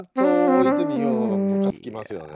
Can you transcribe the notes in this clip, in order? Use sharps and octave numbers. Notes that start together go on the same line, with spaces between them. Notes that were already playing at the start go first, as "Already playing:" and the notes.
C4
D4
C4
C4
D4
A#3
A3
G3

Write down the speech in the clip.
本当大泉洋はムカつきますよね。